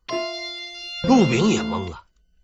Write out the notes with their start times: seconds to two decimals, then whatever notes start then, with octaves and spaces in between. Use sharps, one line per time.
0.09 F4 E5 F5 C6
1.04 E3 A3 C5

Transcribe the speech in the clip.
陆炳也懵了，